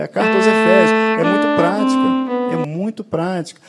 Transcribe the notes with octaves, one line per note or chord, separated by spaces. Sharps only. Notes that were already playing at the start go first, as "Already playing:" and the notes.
A3
D4
C4
B3